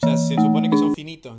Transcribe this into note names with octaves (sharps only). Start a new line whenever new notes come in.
E3
A3
D4